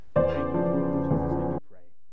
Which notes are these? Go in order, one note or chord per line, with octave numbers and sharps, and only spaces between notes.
E2 C5 D5
C#3
F3
C#3
C#3
E2
F3